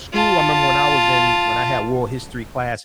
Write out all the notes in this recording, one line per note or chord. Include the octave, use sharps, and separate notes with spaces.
F4 A5